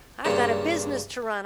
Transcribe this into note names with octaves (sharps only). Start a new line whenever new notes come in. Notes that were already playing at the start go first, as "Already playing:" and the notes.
G2 A#2 C#3